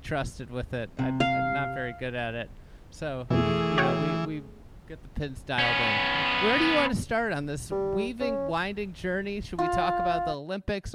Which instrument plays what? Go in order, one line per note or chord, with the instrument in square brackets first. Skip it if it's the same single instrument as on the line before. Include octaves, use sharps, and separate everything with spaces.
[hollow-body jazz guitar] C3
[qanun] F5
[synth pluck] F2 B2 [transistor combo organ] E3 [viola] A3 G#4
[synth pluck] F#4 C#5 G5
[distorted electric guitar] B3 C#4
[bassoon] G3
C#4
[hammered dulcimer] F4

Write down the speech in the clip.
trusted with it. I, I'm not very good at it. So you know, we we get the pins dialed in. Where do you want to start on this weaving, winding journey? Should we talk about the Olympics